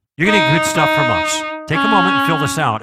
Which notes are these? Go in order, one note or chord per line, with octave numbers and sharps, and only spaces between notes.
D#4
D#4
C#4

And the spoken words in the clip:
You're going to get good stuff from us. Take a moment and fill this out.